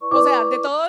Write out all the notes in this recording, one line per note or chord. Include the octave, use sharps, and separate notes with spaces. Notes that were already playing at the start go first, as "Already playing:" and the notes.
Already playing: E4 B4 D5 C#6
E4 B4 D5 D6